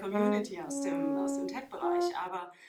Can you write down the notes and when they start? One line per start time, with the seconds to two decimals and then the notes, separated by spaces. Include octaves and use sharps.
0.13 G#3
0.69 C#4
1.83 F4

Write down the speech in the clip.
Community aus dem, aus dem Tech-Bereich, aber